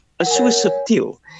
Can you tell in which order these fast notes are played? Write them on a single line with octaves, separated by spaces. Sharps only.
F#5 A#4 G#5 C#5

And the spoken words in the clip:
is so subtiel.